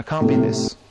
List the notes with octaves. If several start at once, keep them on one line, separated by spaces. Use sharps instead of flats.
A2 C3